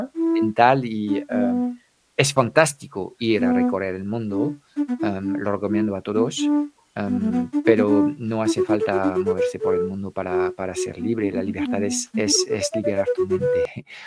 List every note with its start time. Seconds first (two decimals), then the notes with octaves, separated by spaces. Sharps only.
0.16 E4
1.08 D4
1.31 B3
3.39 B3
4.31 D4
4.77 D4
4.88 B3
4.99 E4
5.23 D4
5.69 E4
6.15 B3
6.38 D4
7.07 B3
7.20 A3
7.32 B3
7.53 D4
7.65 E4
7.77 B3
7.87 D4
8.45 E4
8.57 F#4
8.69 E4
8.80 A4
8.92 F#4
9.03 D4
9.15 F#4
9.26 A4
9.38 B4
9.61 A4
10.30 F#4
10.76 F#4
10.99 B3
11.22 D4
11.34 B3
11.45 A3
11.57 D4
11.66 B3
11.76 A3
11.86 B3
12.14 A3
12.26 D4
12.33 A4
12.37 F#4
12.49 A4
12.60 D5
12.72 E5
12.84 D5
12.95 D5
13.06 B4
13.17 F#4
13.30 F#4
13.41 B4